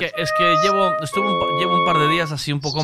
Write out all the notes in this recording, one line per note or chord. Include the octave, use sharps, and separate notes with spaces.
D#5
F2 C#6